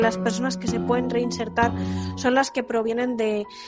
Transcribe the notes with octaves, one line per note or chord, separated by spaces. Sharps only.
F#3
F2
F#2